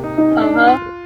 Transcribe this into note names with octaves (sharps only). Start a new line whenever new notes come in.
D#4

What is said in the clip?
嗯哼。